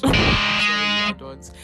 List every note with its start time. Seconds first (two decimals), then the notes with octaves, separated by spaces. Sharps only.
0.14 G#3 D5
0.60 G#3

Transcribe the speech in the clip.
I'm sorry, I don't.